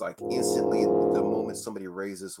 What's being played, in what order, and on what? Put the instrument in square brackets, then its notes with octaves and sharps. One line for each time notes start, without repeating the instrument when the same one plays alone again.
[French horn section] E2 G#2 C#4 F4 G#4 A#4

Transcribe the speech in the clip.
like instantly the moment somebody raises